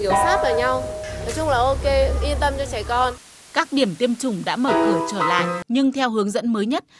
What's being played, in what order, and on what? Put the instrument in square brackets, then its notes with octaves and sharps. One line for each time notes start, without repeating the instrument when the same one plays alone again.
[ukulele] D#5 F#5 G5 B5
[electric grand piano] E4 G4 G#4 B4 E5 A#5
B5
B4 A#5 C6 D#6 E6 B6
F3